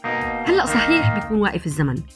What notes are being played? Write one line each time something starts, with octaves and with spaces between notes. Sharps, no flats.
B2 A#3 D#4
D#3 A#3 D#4